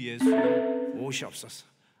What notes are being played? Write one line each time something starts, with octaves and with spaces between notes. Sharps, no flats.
C4
A4
E5
C#4
B4